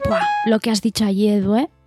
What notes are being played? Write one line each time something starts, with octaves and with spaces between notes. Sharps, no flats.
C#5
E5
G#5